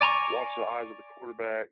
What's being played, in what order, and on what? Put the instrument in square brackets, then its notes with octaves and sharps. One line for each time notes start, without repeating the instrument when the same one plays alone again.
[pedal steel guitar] D5 G#5 A#5 C#6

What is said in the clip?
Watch the eyes of the quarterback.